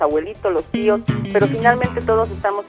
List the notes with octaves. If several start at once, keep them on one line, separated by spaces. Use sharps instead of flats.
A#3
C#2 A#2 G#3
G3
C3 D#3 C#4
G#1 A3
E2